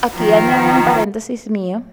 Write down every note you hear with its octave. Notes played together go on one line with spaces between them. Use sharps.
D#3 F3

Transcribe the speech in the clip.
Aquí añado un paréntesis mío.